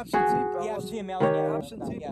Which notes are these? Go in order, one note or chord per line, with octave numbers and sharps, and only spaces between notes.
F#4 G#4
D#3 G4 C#5